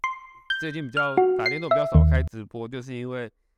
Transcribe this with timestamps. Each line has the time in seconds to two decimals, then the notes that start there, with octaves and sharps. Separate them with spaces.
0.04 C6
0.50 G6
0.97 F6
1.17 F#4
1.46 C7
1.71 E5
1.95 D#2